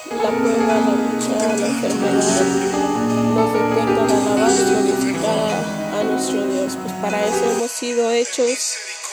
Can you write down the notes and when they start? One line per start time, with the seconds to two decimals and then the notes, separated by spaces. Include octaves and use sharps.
0.11 A#3 G#4
0.20 A4
0.27 A#4
0.32 C3
0.39 A#4
0.44 A4
0.54 A#3
0.60 G#4
0.76 C3
0.98 D#4
1.20 C3
1.41 A#3
1.64 C#3
1.85 F#3
2.02 G4
2.07 C#3 F#4
2.29 F#3 F#4
2.40 G4
2.51 C#3
2.73 D4 G#4
2.95 A#2
3.17 D4
3.38 A#2 A4
3.54 A#4
3.61 D4
3.71 G#4
3.82 D4
3.87 G4
4.04 C3 G#4
4.26 C3
4.37 F#4
4.46 G3 G4
4.56 F#4
4.69 C3
4.92 C3
5.14 E3
5.36 G#3
5.57 D#3
5.79 D#4
6.01 C4 F#4
6.23 C4
6.44 C4
6.67 F#3
6.88 F#3
7.10 B3
7.23 G#4
7.32 B3 G4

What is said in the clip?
la prueba, la lucha, la enfermedad nos detenga de alabar y glorificar a, nuestro Dios. Pues para eso hemos sido hechos,